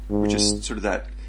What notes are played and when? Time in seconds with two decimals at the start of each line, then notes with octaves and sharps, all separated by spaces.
0.11 G#2